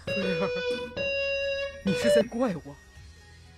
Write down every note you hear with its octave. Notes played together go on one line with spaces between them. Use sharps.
C#5
B4
C#5
B4
D5